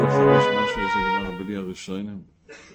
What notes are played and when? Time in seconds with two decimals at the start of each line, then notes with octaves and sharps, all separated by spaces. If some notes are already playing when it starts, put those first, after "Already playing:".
Already playing: C#3 G#3 B3
0.20 B4
0.68 A#4